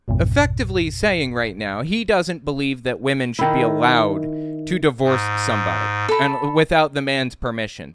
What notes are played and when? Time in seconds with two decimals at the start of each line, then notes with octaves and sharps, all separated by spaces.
0.08 A1 F2 G#2 B2
3.39 D#3 E4
5.03 G#2
6.09 A4 B5